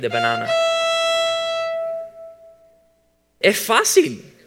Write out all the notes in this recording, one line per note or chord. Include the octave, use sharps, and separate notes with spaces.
F5
E5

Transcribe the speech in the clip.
de banana. Es fácil.